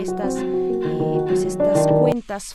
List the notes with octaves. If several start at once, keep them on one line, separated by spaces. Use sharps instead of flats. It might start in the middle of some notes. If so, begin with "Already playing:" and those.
Already playing: F#3
F#4
C4
F#3
F#4
A#3
D#3
D#3
F#4
F#3
F#3
D4
D#3
D#3